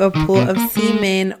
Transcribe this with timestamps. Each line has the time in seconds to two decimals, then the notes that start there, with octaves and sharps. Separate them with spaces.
0.15 D#3
0.36 B2
0.57 A#3
0.77 G#3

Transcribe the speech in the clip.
a pool of semen